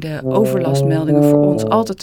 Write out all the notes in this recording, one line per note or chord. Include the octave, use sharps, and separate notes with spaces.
C3
C#3
D3
A2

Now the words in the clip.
de overlastmeldingen voor ons altijd